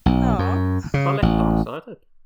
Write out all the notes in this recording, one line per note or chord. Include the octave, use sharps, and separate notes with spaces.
B1
F#2
C#3
A1